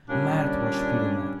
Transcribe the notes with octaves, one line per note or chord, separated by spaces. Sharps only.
A#2 G3 C#4 D4